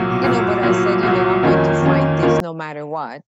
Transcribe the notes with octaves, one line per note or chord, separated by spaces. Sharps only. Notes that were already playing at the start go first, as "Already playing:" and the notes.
Already playing: C2 A#2 F#3
C2 A#2 F#3
C2 A#2 F#3
C2 A#2 F#3
F2 D#3 A#3 C#4 F4
F2 D#3 A#3 C#4 F4
D#3 A#3 C#4 F4